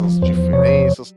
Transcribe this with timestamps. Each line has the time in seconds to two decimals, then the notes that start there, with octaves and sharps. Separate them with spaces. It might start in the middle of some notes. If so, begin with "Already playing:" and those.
Already playing: F3
0.22 E2 C5
0.53 C3 C#5